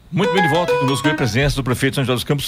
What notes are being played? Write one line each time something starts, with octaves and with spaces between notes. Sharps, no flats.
B4
G#4
E5
B4
C#6
D#4
F#5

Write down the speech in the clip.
Muito bem de volta aqui conosco, a presença do prefeito de São José dos Campos,